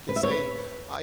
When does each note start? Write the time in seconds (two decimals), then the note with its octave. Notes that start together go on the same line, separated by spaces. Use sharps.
0.09 B4
0.16 E5
0.23 C#5
0.31 B4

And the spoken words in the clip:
can say, I